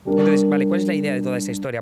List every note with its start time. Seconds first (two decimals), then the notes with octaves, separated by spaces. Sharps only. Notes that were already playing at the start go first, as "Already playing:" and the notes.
0.05 G3 D4 G4 A#4